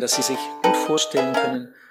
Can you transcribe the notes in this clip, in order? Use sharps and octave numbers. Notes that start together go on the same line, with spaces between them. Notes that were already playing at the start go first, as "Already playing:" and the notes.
G3 A3 D5
D3
C4 D#4 A4 B4
D#5
G#4 B4 E5
C#4 A#4 F5